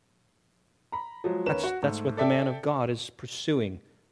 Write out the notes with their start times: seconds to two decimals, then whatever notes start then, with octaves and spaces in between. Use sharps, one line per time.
0.92 A#5 B5
1.24 F3 F#3 G#3
1.46 D#2 C#4 A#4 B4 E7
1.64 F#4
1.83 G#2 A3
2.17 A4 D5 E5 G5 A5